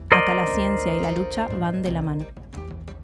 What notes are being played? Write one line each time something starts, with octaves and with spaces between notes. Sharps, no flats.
A#4 C5 D5 D#5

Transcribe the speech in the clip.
Acá la ciencia y la lucha van de la mano.